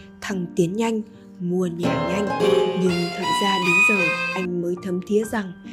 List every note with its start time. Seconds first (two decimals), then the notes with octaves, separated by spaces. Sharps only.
1.83 E2 C4 C5
2.27 C5 G#5
2.40 F3 G3 F#4 G#4
2.89 F5
3.21 B5
3.63 D#6
3.98 C5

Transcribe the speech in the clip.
thăng tiến nhanh, mua nhà nhanh. Nhưng thực ra đến giờ, anh mới thấm thía rằng